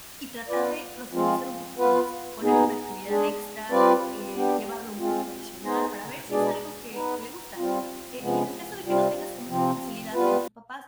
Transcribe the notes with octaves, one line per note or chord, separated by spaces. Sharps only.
B3 F4 B4 D5
F3 G#3 C4 F4
B3 F4 B4
B2 B3 D#4 G#4
G#3 D4 G#4
G3 C4 F4 B4 D5
B3 D4 G4
G#3 C4 F4
B3 D#4 G#4 C5
B2 G#3 D4 G#4 D5
B3 D#4 B4
G3 C4 F4
C3 F3 G#3 B3
C3 G3 C4 F4
C3 F3 C4
G3 B3 F4 B4